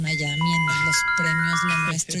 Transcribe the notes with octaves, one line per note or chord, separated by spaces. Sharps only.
C7
F#7
B5
C7
F6
C7
G#6
F6
A#6
F#6
D6
D#7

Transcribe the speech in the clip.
Miami en los premios Lo Nuestro.